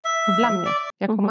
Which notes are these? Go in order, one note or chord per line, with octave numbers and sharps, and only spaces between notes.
E5
D5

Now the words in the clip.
Mhm. Dla mnie, jako mhm.